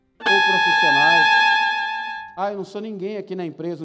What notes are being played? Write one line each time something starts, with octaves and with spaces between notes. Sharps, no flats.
G#5 A5